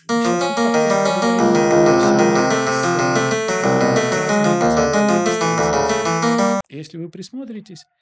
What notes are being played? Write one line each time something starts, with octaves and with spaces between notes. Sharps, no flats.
A#3
F3
C#4
A#3
D#3
G3
C#4
A#3
C#2
D#3
C#2
C3
C#2
D#3
C3
A3
C3
F3
C3
A3
A3
F#3
C2
B2
A3
F#3
G#3
F3
D#2
D3
G#3
F3
A3
E3
D2
C#3
A3
E3
A#3
G3